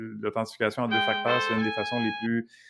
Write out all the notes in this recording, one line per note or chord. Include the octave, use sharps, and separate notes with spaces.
G#3 G5
A4 C5
G#5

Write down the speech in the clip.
l'authentification en deux facteurs, c'est une des façons les plus